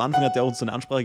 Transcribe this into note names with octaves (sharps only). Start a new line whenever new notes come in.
F#5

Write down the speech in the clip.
Anfang, hat er uns so eine Ansprache